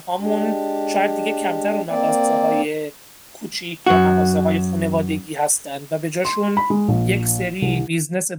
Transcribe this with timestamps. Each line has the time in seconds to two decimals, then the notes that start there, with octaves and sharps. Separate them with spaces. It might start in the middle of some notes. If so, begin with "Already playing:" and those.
0.20 G#3 D4 G4
1.89 A#3 C4 D5
3.87 F#2 F#4
6.25 C6
6.57 B5
6.70 G#3
6.88 A#1
7.62 C2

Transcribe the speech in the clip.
هامون شاید دیگه کمتر اون مغازه های کوچیک یا مغازه های خونوادگی هستن و به جاشون یک سری business